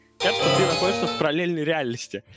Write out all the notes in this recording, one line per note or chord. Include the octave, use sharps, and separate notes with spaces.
F4 G4 A#4
C#2 D#3 F3 E5 B5
G2 C6
C#5 G#5
A#2
A4